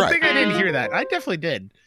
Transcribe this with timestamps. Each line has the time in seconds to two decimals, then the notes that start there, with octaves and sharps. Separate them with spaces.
0.23 G#3 F4
0.39 D#4
0.54 F4
0.68 A#4
0.84 C5